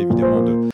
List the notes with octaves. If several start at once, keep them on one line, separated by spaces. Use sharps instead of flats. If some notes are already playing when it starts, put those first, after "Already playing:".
Already playing: F3
A#2
C5
A#3